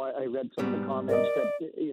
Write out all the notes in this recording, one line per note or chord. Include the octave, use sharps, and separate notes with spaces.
G#2 B2 G3
A#4 D5 D#5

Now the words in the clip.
I, I read some of the comments that, you